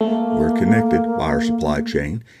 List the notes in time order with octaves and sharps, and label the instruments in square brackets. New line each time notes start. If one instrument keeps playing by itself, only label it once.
[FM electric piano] A3 [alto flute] A#3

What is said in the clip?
We're connected by our supply chain,